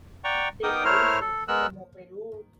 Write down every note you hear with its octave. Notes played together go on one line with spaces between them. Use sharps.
D5 F#5 G5 A#5 C#6
B3 D#4 A#4 G5 D6 D#6
A3 E4 A#4 C5 C#5 F6
A4
G#3 B3 A#4 E6 F#6